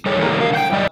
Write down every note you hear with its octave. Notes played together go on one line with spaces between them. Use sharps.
G3 A4 C#5
E3 G3 A#3 A#4
D3 F5
F#5 G5
F#2 G3 D5 D#5 G5